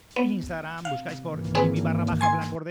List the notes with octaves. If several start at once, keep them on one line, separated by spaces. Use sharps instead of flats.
B3
C3 F5
G#1 E3 A#3
C4 G#4 B4
G#5 C6 G#6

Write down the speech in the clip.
Instagram, buscáis por Jimmy barra baja Black